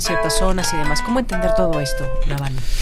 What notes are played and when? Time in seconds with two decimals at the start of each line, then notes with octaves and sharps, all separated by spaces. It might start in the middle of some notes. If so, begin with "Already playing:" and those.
0.05 A3 E4 G#5
0.59 A#4 G#5
0.84 B3 B5
1.32 A3
1.73 C5